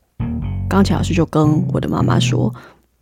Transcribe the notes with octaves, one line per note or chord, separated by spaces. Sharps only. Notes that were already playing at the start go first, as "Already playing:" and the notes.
D#1 D#2 F3 A#3
F#1 C#3
C3 E3 F#3
B2 E3 A3